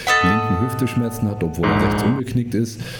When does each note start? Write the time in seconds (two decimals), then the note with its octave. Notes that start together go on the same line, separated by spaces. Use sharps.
0.07 A4 D#5 F#5 B5
1.63 A#1 G#2